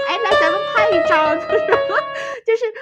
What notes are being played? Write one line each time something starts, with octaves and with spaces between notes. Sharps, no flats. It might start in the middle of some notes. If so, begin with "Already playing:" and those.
Already playing: C#5
D5
D#5
E5
D#5
E5
D#5
C#5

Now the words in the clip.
哎，来咱们拍一张， 什么？就是